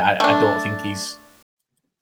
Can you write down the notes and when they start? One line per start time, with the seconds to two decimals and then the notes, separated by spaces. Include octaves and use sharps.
0.20 A3 D4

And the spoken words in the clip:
I, I don't think he's